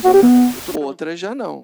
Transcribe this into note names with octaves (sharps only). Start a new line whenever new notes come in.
F#4
G4
B3